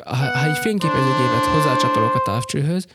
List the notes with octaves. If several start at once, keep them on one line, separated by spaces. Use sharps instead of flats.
B3 F#5
A2 D4 C5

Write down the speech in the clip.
ha, ha egy fényképezőgépet hozzácsatolok a távcsőhöz,